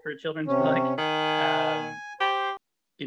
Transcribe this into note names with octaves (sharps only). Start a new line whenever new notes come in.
C3 C#4
D#3 G#5
G4 C5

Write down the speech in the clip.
for a children's book. Um, you